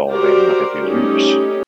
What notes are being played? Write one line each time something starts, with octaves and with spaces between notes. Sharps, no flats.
F#4 G4 A#4 C5 D5
G3 A3 C#4 D#4 G4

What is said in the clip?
over vandet, og der blev lys,